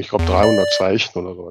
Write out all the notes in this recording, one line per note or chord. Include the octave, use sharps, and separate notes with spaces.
E2
D5